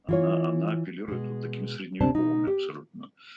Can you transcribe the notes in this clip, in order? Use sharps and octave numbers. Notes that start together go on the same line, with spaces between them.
E3 F4 C#5
B2 G#3
D2 C3 C4 D4 A5
B2 D#4
G4